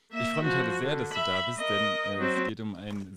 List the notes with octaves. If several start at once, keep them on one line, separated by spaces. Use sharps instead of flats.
A#3 E5
F3 F#4
D3
E5 B5
A#4 D#5
F#3 C4